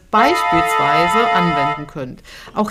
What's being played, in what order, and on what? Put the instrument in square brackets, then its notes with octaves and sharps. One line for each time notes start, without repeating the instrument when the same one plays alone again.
[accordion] A4 D#5 F5 B5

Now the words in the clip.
beispielsweise anwenden könnt. Auch